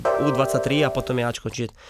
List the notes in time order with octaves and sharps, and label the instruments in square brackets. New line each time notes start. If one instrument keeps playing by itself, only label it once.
[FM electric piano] G4 A#4 C5 D5 E5 G5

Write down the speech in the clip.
U23 a potom je Ačko, čiže